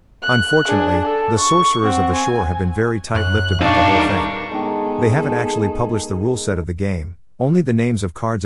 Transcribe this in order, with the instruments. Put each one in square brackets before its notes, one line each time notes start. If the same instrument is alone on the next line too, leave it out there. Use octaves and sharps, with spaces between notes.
[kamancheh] F#6
D4 G#4
A4
C#6
C4 F#5
G#5
[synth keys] F#2 [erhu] F#6
[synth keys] A#2 [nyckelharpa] D4 C#6 [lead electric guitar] D#4 A5 [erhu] F5
[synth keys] E2 E3 G3 [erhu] A#4
[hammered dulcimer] D#3 G#3 [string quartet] B3 G#4 A4